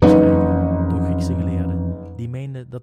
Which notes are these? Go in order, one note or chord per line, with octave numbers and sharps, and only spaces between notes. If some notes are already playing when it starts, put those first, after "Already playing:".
F#1 F2 E3 C#4 D#4 B4